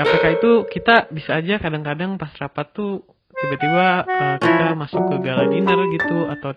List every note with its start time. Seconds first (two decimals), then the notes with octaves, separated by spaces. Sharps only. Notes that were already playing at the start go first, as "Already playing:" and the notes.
0.05 A4 A#4 C5 C#5
3.36 C5
3.61 F#5
4.08 F#4
4.41 E3 F3 C#4 E4
4.93 F3 F#3 D5 E5 F#5
5.36 G3 C#4 G4 G#4 A#4 C#5
5.66 G4 B5 E7
6.00 D4 A6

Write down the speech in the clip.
APK itu kita bisa aja kadang-kadang pas rapat tuh tiba-tiba uh, kita masuk ke gala dinner gitu. Atau